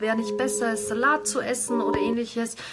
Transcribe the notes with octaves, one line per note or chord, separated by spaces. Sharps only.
B5
G#3 G#4 C5
D4 G4 A#4 C#5 A#5 B5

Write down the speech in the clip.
Wäre nicht besser, Salat zu essen oder ähnliches?